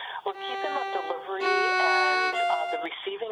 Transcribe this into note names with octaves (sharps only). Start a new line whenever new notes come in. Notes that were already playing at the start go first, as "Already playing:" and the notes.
G4
F#4
F5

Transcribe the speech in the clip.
we're keeping the delivery and uh, the receiving